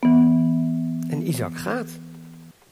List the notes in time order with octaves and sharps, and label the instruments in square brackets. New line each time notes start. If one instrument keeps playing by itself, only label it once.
[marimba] E3 B3